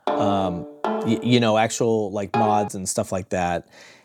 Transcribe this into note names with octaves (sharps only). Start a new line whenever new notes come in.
D3
A3
G#4